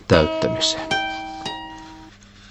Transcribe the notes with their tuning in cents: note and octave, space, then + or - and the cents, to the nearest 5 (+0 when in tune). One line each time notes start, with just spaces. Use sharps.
D#4 +45
G5 -5
A#5 +30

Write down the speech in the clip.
täyttämiseen.